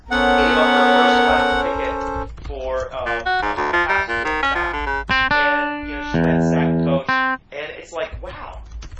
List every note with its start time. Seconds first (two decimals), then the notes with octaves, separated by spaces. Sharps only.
0.11 B3 C#4 A4 A#4 C5 C#5 F#5
3.06 A#2
3.26 F#4
3.42 G#2
3.57 D2
3.73 F3
3.89 G3
4.09 A#2
4.25 D#3
4.43 C#4
4.55 F3
4.73 D3
4.86 C#3
5.11 C4
5.31 D4
6.14 E2
7.09 C4